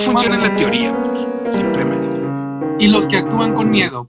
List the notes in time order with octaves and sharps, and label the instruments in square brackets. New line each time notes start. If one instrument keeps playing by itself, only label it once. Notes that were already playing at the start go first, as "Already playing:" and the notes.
Already playing: [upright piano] G#3
G3
G3
G#3
A#3
C#4
B3
A#3
G3
E3
C#3
C#3
D#3
D#3
C#3
D#3
C#3
D#3
D#3
B2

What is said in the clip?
funciona en la teoría, pues, simplemente. Y los que actúan con miedo,